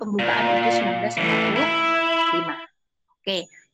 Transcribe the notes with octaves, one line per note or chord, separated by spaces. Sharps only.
A#2
A2 E3
E4